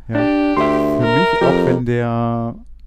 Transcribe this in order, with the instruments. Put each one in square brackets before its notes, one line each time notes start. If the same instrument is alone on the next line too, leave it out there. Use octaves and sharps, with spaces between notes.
[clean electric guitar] D4 [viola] G4
[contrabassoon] D2 [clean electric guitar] E5 C6
[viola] A#4
[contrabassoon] F2 [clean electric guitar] G4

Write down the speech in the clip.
Ja. Für mich, auch wenn der